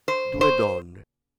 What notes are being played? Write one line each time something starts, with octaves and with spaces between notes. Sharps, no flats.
C5
C5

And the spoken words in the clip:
due donne.